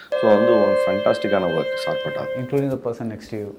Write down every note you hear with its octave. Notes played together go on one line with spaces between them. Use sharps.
C5 D5